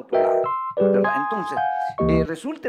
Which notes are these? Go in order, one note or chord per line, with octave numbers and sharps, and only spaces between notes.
F#4 A#4 B4 D#5 E5 G5
C6 E6
G3 G4 G#4 B4 D5
G#5 C6 D#6 G#6
F5 F#5 G#5 G6
C#2 E3 A#3 G4 D#5 C#6